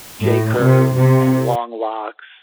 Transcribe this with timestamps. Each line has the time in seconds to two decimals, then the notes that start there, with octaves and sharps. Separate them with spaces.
0.24 A2
0.59 C3
0.97 C3